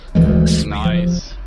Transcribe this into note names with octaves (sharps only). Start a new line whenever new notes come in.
D2 E3 G3 G#3
F3